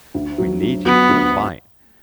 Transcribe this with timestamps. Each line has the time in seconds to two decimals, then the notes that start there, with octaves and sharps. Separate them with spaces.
0.14 D2
0.38 F#3
0.61 F#3
0.85 F#3 B3
1.09 D2